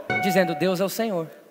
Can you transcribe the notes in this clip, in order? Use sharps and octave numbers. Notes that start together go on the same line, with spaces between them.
F#5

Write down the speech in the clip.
dizendo: Deus é o Senhor,